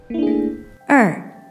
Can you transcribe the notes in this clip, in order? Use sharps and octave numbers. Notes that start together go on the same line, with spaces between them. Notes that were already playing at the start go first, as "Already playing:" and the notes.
A3 A#3 D4 E4 G#4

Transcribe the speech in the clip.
二，